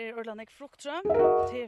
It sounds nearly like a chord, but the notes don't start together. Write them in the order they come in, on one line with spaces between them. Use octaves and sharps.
G#4 E5 A#4 F#4 D#5